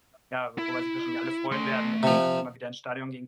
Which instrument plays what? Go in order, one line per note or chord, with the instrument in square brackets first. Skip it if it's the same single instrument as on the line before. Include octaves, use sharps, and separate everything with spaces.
[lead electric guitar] E4
A3 C6
[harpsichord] C3 F3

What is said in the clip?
ja, worüber sich wahrscheinlich alle freuen werden, wenn wir, wenn man wieder ins Stadion gehen